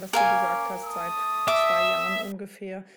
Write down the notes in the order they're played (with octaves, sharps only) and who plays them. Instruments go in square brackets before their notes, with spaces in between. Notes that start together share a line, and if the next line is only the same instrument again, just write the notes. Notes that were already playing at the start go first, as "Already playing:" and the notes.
[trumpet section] A#3 C#4 D6 [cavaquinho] A#4 F5 G#5
[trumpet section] A3 A5 D#6
[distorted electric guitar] E5 [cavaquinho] D6